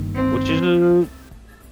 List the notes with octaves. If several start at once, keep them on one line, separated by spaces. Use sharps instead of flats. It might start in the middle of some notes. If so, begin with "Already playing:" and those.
Already playing: G1 G2 D#3 A#3
C4